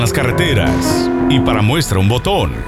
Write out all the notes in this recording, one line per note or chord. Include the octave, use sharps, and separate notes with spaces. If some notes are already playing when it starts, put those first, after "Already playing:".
F3 G4
G1
F2
D#4
C2 F4
C2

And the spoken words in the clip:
las carreteras. Y para muestra un botón,